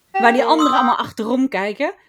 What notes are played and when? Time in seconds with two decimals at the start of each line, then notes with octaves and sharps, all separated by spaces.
0.15 G4
0.38 A#3
0.59 C6 D#6 E6
0.72 G5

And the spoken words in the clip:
Waar die anderen allemaal achterom kijken.